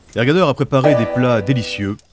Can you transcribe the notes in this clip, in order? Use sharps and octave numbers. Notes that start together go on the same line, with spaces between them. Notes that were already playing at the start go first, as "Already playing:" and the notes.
B3 E4 D5 D#5 G5